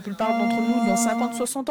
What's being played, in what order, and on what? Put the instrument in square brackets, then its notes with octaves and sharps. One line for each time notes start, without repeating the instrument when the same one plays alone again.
[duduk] A#3 [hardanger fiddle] F5